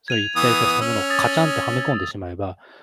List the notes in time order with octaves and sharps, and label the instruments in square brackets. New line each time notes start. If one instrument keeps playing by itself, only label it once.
[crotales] G#6 D#7 F7
[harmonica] E3 B3 D#6
[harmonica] C#4 [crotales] E6
[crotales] D#6 A6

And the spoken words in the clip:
それ一体化したものをカチャンってはめ込んでしまえば、